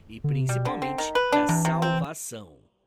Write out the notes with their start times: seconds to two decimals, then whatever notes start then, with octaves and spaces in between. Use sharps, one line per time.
0.24 D3
0.32 C#3
0.41 C3
0.49 B2 G3
0.65 D3
0.82 C4
0.98 D#3
1.15 B4
1.32 D4
1.49 C3 E3
1.65 C3
1.82 C4